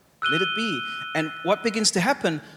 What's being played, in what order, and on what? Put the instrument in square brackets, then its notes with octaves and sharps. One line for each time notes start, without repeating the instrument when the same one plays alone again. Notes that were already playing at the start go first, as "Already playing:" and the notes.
[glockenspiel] E6 F#6 D#7 G7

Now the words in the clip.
Let it be. And what begins to happen?